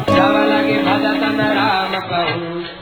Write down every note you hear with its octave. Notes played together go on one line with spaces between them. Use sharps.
C#4 D#4 C#5